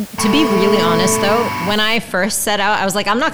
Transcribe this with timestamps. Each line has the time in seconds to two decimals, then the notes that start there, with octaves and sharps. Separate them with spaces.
0.18 G2 B2 A3